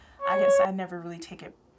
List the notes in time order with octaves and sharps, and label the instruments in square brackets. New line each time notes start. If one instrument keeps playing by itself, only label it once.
[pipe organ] C#5